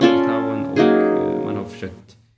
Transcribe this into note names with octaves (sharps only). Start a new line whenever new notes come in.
C#4 F4 A4 D5
F#3 A#3 D#4 G#4